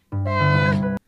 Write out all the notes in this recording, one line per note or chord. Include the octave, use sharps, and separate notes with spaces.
G2
E5
G1
C2
G#6
B4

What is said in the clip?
nah,